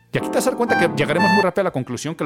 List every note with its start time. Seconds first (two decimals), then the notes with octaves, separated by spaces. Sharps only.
0.19 F#3 A3 C4 D#4 G4
0.68 A2 F3 G#3 B3 D#4 G5
1.18 A2 E3 G#3 C4 E4 A5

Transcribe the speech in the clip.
Y aquí te vas a dar cuenta que llegaremos muy rápido a la conclusión que